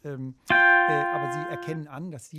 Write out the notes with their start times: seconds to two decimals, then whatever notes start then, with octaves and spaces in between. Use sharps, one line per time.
0.50 F4 G5